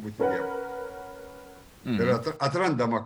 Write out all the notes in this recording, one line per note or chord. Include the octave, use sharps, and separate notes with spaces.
C#4 A#4 B4 F#5